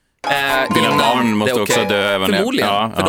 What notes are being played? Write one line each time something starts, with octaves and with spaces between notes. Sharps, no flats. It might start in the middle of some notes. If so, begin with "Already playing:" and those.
C#3 G#5
D3 A#3
F4 B4
D3 G#3 B3
G#4 A#5
B4 D5 G#5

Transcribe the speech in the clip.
Eh, Dina barn måste är också dö även- Förmodligen, ja, för ja.